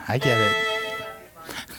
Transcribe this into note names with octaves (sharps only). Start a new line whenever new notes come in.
A4 E5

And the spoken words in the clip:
I get it.